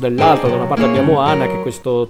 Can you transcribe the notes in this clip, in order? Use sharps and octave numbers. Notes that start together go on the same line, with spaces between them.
C4 D4 D#4 G#4 D5
C3 F#3
A#3 E4 G#4 C#5
G2 C#3
F#3 A#4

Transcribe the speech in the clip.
dell'altro. Da una parte abbiamo Anna che è questo